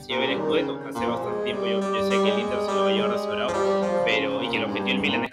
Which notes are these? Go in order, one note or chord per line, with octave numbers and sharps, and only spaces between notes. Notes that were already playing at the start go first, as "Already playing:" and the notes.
A#2
C#3
G3
D#3
C#3
A#2
F3
G#3
G3
G3
G3
G#3
G3
G#3
F3
G3
F3
C#3
A#2
G#2
G2
G#2
A#2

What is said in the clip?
se lleva el escudeto. Hace bastante tiempo yo, decía que el Inter se lo va a llevar asegurado, pero, y que el objetivo del Milan es